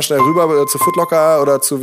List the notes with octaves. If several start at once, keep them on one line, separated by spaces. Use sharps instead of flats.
C6
C6